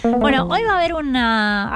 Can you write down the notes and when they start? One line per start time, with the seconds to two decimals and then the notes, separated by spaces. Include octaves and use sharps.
0.04 A#3
0.13 B3
0.21 A3
0.30 C4
0.38 F3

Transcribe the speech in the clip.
Bueno, hoy va a haber una.